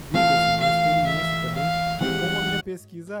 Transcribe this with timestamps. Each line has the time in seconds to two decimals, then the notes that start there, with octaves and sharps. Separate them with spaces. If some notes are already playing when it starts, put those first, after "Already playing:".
0.14 E3 A3 C4 F4 A4 F5
0.60 F5
1.07 E5
1.54 F5
2.01 E3 G#3 C4 D#4 G4 F#5